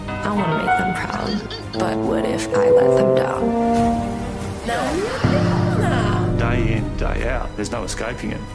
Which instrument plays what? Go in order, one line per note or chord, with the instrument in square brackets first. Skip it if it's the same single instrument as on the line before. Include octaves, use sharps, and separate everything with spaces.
[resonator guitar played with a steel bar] B2
D#3 A3 A#5
A#4
[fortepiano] F#5
[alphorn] A2
B4
C3
A#3
[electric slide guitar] G#2 B2 D3 F3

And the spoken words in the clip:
I want to make them proud, but what if I let them down? Day in, day out, there's no escaping it.